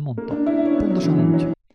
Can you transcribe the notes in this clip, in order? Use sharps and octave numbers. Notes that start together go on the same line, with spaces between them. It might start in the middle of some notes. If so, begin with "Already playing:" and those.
A#3
D4
E4
D4
C#4
B3
F#3
D3
E3
E3
F#3